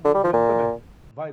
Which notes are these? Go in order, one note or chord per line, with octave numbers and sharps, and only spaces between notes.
D3
G3
F3
A#2